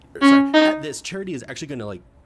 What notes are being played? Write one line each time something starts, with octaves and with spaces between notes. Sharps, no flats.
C#4
D#4